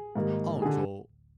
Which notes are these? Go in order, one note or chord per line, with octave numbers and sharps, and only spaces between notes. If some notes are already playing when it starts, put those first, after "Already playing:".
Already playing: G#4
G#2 D#3 G3 A#3
G#4
D3 G4